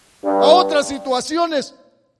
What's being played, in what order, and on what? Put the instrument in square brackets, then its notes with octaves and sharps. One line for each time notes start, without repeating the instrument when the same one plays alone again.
[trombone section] G2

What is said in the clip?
a otras situaciones,